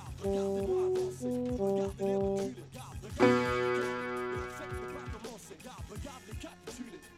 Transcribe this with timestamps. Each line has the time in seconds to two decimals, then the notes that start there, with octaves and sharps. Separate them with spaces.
0.24 G3
0.68 F#4
1.22 B3
1.59 G3
2.00 G3
3.20 B2 B3